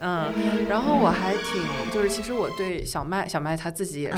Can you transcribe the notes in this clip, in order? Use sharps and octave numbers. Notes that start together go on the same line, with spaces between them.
G#3 A3 E4 A#4
F3 A3 A#3 C4 D4
A#4 C#6 D6 F#6 G#6
A3 A#3 C5 G#5 C#6 D6
E5
C6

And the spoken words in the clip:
嗯，然后我还挺，就是其实我对小麦，小麦他自己也嗯。